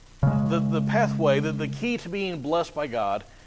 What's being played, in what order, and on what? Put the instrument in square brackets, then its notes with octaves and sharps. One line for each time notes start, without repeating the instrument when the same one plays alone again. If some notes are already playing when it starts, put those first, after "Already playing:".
[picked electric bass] C#3 G#3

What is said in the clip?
the, the pathway, the, the key to being blessed by God